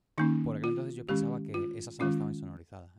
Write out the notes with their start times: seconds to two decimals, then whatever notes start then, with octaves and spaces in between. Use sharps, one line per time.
0.18 D#3 A#3 C#4 D#4
0.64 F4
1.09 D#3 G#3 C#4 G4
1.54 F4
2.00 D#3 G#3 C#4 F4